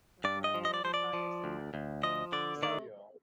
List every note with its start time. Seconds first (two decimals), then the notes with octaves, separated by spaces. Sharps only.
0.24 G2 D5
0.44 D#5
0.54 F3
0.65 D#5
0.74 D5
0.84 F3 C5
0.94 D5
1.13 F3
1.44 D2
1.74 D2
2.03 F3 D#5
2.32 D3 D5
2.63 D#3 D5